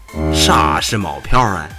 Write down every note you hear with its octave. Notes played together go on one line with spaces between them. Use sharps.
D#2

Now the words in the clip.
啥是毛票啊？